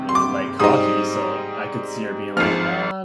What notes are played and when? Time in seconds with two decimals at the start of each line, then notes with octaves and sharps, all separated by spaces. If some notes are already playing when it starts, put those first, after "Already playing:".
Already playing: C3 D#3
0.09 C6
0.15 D6
0.60 G#2 G3 C4 D#4 D#6
2.37 G#1 G#2 F3 F6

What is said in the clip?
really like hockey, so I could see her being like, uh,